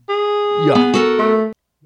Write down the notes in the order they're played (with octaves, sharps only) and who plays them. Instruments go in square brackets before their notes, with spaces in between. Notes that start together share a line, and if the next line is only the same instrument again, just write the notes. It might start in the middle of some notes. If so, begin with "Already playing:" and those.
[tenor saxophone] G#4
[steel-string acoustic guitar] B3
F#4 A4 A#4
[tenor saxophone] A3